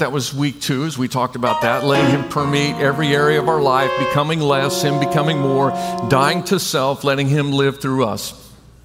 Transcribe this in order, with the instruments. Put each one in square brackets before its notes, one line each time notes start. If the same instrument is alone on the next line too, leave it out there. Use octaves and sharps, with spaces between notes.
[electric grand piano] D#5 A#5
D5 G5
E2 F3 C#4 E4 G#5
[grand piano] E2 C6 C#6 [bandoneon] A#3
[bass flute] F#4
[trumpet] C5 [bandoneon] C#5 [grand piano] G#5
[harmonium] F#3 F4